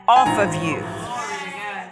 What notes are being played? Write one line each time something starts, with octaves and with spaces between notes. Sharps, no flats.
G#5
A#1 G#2 F3 A#5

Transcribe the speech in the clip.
off of you.